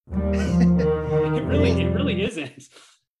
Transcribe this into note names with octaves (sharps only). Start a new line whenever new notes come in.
D#2 G3
F3
D#3
D#3
F2 C3 G3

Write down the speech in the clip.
it really, it, it really isn't.